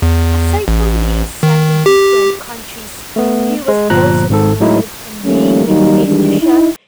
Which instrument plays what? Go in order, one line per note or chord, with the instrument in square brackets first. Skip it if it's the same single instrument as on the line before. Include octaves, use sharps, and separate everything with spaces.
[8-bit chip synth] E2
A1
D#3
G4
[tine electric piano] A3 B3
G#3
G1 A#2 F3 A#5 F#6
G#1 G#2 A4
A2 F#3 G#3 D#4 E4
[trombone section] D#3 F3 G3 A3 A#3 C#4
D#3 F#3 G3 A#3 D#4 A#4
D#3 E3 G3 G#3 D4
D#4 E4